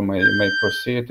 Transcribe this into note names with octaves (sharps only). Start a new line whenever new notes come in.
G6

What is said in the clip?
may may proceed.